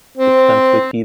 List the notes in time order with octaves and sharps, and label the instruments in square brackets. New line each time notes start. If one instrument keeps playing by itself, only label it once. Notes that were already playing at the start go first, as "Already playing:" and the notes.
[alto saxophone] C4